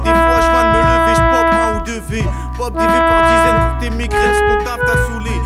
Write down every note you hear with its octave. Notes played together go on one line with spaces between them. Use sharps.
E4
E4
G#4
B4